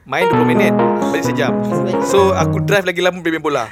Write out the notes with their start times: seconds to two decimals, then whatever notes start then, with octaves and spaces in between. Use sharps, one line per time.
0.21 A#4
0.33 B2 A4
0.55 G#3
0.79 F4 A#4
1.02 C#4
1.25 B2 B4
1.48 G#3
1.72 F4 C5
1.93 C#4 A#4
2.02 B4
2.10 C5
2.18 F#2 C#5
2.41 D#3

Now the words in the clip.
Main 20 minit, balik sejam. Balik. So aku drive lagi lama main bola.